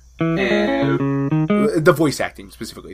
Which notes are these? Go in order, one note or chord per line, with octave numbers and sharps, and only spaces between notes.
E3
G3
G#3
C#4
C#3
C#3
D#3
G#3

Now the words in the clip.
And Uh, the voice acting specifically.